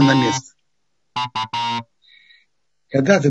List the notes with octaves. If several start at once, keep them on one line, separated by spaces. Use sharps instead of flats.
C3
B2
A2
A#2